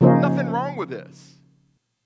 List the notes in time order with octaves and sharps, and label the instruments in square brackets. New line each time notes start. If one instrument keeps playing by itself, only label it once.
[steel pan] C#3 F3 A#3 C#4 D#4 C5